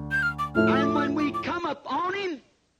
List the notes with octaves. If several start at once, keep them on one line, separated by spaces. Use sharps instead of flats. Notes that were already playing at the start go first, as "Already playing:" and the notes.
Already playing: D2 D4
G6
F6
D6
A2 F3 A3 E4 F6
E6
D6
E6
D6
D6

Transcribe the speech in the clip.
And when we come up on him,